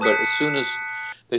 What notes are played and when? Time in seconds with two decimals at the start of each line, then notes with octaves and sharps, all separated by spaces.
0.01 A5 D#6 F#6 B6 C#7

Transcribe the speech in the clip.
but as soon as they